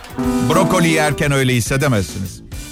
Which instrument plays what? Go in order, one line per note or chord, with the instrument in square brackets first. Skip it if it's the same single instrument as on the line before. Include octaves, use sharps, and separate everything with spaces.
[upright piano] C3 [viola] B3
[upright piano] E3 A3
G3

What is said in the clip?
Brokoli yerken öyle hissedemezsiniz.